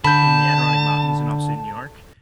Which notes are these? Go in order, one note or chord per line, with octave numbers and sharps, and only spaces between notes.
D3 A5 B5 G6